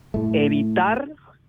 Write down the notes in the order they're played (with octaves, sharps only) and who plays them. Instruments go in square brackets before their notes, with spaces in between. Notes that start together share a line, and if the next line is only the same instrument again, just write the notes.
[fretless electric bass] A2 A3